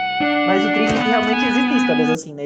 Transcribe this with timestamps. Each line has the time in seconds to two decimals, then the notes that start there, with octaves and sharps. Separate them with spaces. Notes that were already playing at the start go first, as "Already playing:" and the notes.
Already playing: F#5
0.21 D4
0.87 A3
0.96 B3 F#5
1.33 G#5
1.71 G#5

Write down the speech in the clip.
Mas o triste é que realmente existem histórias assim, né?